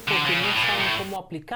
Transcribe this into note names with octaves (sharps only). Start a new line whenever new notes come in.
D3
C#3
B2
A2
A#2
A2